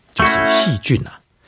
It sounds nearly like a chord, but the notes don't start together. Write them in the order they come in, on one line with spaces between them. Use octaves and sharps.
A3 F#4 E4 C#4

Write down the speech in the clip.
就是细菌啊，